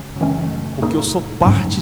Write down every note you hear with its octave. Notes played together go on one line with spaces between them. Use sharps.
E3 G#3 C#4
A#2 A#3 D#4 G#4
G#2 F#3 C#4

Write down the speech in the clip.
Porque eu sou parte